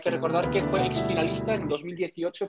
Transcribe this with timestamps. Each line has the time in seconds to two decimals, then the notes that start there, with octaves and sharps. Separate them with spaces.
0.07 C3 A3 A4
0.24 E3 A#3 A#4
0.42 D2 B3 B4
0.60 A3 D4 D5
0.78 B2 F#4 F#5
0.96 G3 E4 E5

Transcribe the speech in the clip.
que recordar que fue exfinalista en 2018,